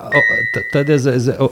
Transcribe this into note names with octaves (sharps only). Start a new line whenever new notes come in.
A#6 B6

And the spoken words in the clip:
אתה יודע, זה, זה,